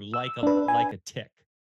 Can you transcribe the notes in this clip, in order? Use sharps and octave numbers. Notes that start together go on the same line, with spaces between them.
E6
D4 B4
G#5